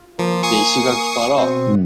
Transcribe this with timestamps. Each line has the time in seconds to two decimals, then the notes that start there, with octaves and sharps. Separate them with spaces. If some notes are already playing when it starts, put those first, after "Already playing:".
0.19 F3 A#3
0.43 G#5 C#6 D#6 C7
1.37 B2 C4